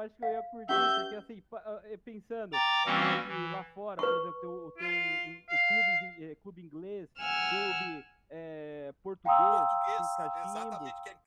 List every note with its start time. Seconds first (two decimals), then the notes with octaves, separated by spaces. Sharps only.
0.23 F5
0.69 C#4 G4 B4 E5 G6
2.52 G5 A#5 D6 A6
2.86 E3 G3 A#3 C4 C#4 F#4
3.28 E3
3.99 B4 C#6
4.78 F4
5.49 F5
7.17 F#5 G#5 E6 F6
9.25 F5 G5 A#5 C6 D#6 E6